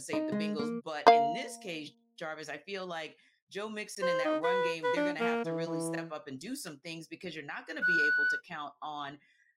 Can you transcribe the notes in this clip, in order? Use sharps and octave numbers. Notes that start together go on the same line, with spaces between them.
D#4
G#3
A#3
A#3 F5
C5
D#4
B4
B4
D4
A#3
E3
E3
F#6